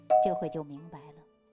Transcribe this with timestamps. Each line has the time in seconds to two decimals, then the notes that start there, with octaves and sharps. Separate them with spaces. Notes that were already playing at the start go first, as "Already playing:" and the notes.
Already playing: A2 E3
0.10 D#5 F#5